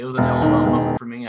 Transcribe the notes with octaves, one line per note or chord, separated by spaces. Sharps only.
E1
D#3
E1